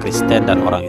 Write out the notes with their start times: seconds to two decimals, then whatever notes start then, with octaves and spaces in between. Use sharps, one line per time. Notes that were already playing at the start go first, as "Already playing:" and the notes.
Already playing: A#2
0.14 A#3 C#4 F4
0.28 C#4 F4
0.41 F#3 C#4
0.55 C4 D#4